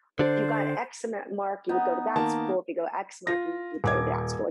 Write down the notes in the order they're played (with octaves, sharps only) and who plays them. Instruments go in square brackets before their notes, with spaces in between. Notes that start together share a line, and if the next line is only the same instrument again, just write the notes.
[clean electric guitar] D3 D4 [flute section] C5
[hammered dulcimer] B3 D#4
[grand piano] D#3 A#3 A5
[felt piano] F4 A#6
D#1 D6 G#6